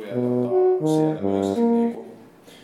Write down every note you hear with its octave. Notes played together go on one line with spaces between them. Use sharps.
B2
F#4
D#3
G2
A#3